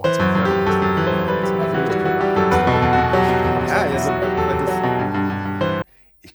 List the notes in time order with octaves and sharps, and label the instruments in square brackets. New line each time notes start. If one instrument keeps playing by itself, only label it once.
[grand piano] E3 C5
F#2
F#2
G4
F#2
F#2 A4
F#2
E3
C5
F#2
G3 B4
F#2 G4
E3 E4
E3 F#4
G3 F#4
E3 F#4
G3 G4
F#2 A4
E2 B4
B2 A4
E2
F#4
B2
F#3 G4
B2
E2
E2
F#3
E2 E4
F#3 F#4
F#3 G4
E2 A4
E2
F#3
B2
G2
G2
G2
G2
E3 C5